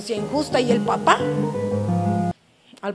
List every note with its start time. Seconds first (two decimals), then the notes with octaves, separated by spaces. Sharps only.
0.17 D#2 G#4
0.35 D#2
0.52 D3 F#4
0.69 G#3
0.86 D#2 A#4
1.03 D#2
1.20 D3 B4
1.37 G#3
1.43 A#4
1.54 G#2 B4
1.71 G#2
1.88 F3
2.05 G#3